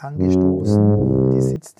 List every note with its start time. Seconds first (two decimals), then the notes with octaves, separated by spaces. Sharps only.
0.17 F#2
0.63 G#2
0.98 C2